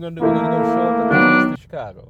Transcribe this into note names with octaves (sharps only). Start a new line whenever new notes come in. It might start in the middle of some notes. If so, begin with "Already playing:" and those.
E3 A3 A#3 E4
D#3 F#3 B3 D4